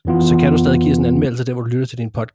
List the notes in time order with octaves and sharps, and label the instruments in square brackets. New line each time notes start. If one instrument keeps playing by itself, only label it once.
[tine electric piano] F2 E3 B3 F4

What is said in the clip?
så kan du stadig give os en anmeldelse der, hvor du lytter til din, pod,